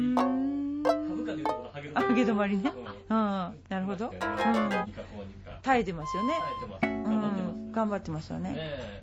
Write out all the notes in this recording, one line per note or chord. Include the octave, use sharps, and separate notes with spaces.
F3 F#3 C#5
C5 C#5 E5
A4 D#5
G4
D3 A#3 E4
C4 F4 A#4 G#5
D4 F4 C#5 D5
G4 G#4 B4 D#5
C6
A3 C#4 F#4 E5 F#5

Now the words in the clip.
り株価でいうとこのハゲ止まり。ハゲ止まりね。うんうん。なるほど。う。こうんにかこうにか。耐えてますよね。耐えてます。う頑張ってますん。。頑張ってますよね。